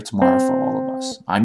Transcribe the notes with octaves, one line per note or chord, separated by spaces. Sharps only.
C4